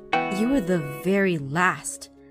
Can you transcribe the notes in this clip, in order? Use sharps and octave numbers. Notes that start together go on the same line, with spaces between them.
E3 B3 F#4 G5